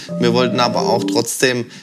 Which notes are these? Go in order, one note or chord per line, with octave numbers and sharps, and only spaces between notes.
F3
F3
G#3 D#5
D5
C4
D#5
F3 C5
G4
G#3 G#4
D4